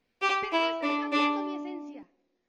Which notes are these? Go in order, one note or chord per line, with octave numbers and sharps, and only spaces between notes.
G4
E4
D4
D4